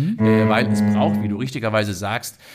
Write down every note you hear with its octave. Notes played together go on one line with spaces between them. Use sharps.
A2
G#2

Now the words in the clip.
äh, weil es braucht, wie du richtigerweise sagst,